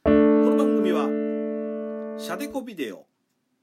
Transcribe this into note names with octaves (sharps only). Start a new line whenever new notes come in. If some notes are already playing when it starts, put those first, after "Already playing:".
A3 D4